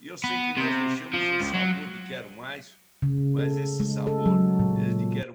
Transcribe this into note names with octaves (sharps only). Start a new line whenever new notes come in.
B3
C3
F3
C#2
F#3
C#3
A4
G#3
A4
F#3
A#2